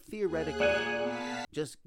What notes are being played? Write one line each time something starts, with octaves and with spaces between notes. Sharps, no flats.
D#2 G#4 F#6
A#2 D5 F#5 G#5
B3 F5 A5 B6